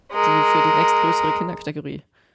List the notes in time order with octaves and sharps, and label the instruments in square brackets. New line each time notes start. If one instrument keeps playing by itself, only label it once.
[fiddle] G#3 A#4